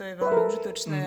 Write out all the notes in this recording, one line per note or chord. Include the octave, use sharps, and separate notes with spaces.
B4
E5
A#4
A4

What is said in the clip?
je veľmi užitočné.